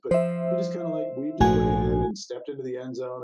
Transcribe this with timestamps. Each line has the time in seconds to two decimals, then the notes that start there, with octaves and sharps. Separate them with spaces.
0.11 F3 C5 E5
1.40 A#1 G#2 F3 A3 F#4 G#5